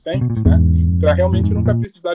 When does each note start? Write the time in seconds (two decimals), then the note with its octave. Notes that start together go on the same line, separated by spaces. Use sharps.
0.14 C3
0.21 B2
0.30 A#2
0.37 A2
0.45 E2 G#2
0.89 F2
1.33 A2
1.44 G#2
1.56 A2
1.66 A#2